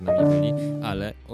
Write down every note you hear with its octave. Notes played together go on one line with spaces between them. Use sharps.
D#5
D3 D5
D3